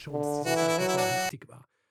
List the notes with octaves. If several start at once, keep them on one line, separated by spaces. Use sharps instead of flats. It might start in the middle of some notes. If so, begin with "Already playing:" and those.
D3
E3 F#4
E4
E4
F#3 F#4
E4
D4 F#4